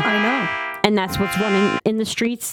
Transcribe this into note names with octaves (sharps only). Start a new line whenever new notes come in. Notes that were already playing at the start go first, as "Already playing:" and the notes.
Already playing: A#3 E4 G4 G#4
C4 F4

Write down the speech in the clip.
I know. And that's what's running in the streets.